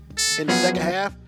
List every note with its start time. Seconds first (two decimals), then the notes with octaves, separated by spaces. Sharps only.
0.18 A4
0.48 F#2 F3 B3 F#4 G#4